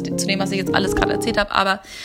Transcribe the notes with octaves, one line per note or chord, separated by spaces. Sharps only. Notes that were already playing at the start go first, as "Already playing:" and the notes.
Already playing: C#3 F3 A#4
F3 C5
C#3
G#2 A#4
G#4
G#2 G4
G#4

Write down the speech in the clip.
zu dem, was ich jetzt alles gerade erzählt habe, aber